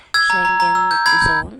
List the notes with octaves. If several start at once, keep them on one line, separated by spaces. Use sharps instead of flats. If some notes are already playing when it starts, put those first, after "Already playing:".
E6 G#6
A#5
A#5
A#5
E6
G6
B5 G#6
G6